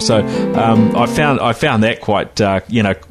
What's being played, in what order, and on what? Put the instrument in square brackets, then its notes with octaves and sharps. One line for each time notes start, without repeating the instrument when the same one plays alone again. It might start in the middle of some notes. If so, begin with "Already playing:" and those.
Already playing: [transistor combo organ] A3
[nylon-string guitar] C3
E3 G3 C4
[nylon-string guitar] C3 [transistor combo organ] A#3
[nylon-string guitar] E3 G3 C4
C3